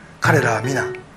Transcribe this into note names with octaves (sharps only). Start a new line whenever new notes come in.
A#2
A4
F#4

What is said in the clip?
彼らは皆